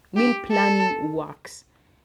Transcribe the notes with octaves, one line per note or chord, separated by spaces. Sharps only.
G4
A4